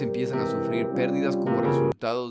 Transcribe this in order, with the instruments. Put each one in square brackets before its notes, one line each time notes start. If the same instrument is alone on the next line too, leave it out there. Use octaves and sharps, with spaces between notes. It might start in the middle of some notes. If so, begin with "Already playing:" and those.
Already playing: [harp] C3 [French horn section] G3 C4 G4 A#4
[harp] C3 [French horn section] E3 G#3 E4 A#4
[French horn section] G3 C#4 F4
[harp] C3 [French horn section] E3 A#3 F4 A#4
[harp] C#3